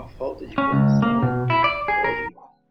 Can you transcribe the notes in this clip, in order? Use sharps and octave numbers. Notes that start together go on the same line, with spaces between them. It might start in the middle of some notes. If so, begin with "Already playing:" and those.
C#4
C#2
A#3
B2
E4
D5
G#4
A#4